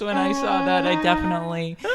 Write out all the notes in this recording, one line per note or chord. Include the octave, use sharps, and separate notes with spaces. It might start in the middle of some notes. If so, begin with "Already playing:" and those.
C#4
C#4
D#4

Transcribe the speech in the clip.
When I saw that, I definitely